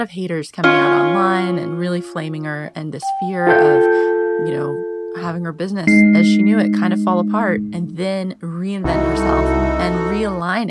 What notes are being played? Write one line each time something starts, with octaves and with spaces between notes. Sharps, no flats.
C#4 F4 C#5
G5
F4 A4 G6
G#3 D#4 C7
C2 D#4 E4 F#4 A4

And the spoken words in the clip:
of haters coming out online and really flaming her and this fear of, you know, having her business as she knew it kind of fall apart and then reinvent herself and realign